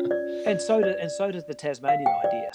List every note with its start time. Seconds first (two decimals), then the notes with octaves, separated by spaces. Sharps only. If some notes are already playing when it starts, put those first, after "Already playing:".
Already playing: C#4 F4 C#5
0.11 D5
0.47 D5
0.83 D5
1.88 F5
2.06 G5
2.24 D5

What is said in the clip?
and so do, and so does the Tasmanian idea.